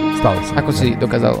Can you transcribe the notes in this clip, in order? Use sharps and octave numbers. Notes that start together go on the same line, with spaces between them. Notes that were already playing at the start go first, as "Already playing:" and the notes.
Already playing: G#2 D#3 D#4